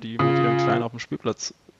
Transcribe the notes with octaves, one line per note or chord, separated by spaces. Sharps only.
C#3 F4